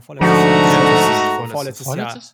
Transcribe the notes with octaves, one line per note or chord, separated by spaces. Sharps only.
G#2 D3 F3 A3 D#4 F#4 A4 A#5